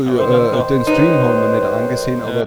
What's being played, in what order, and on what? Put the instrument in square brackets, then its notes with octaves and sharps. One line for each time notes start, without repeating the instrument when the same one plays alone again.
[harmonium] D#3 C5
[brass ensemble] G#3 G4 C#5 [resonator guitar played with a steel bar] D#4 [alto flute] B4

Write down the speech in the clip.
Aber Äh, den Stream habe ich mir nicht angesehen, aber Ja.